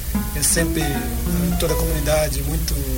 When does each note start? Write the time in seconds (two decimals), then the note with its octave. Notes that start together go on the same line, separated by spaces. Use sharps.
0.15 G#3
0.58 E4
0.81 F#5
0.94 A#3
1.26 F3
1.51 F5
1.69 B4
1.92 C#2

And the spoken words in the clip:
é sempre toda a comunidade muito